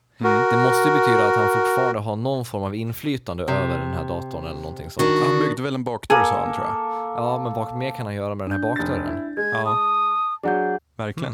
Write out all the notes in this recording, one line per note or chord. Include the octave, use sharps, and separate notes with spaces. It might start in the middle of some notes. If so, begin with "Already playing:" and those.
F#4 A#4
C3
D#3 D4 F#4
A#3 G#4 A4
D4 G6
F1 A6
E4
G#3 G#6
A5 D#6
F#3 D4 G#4 F#5 G6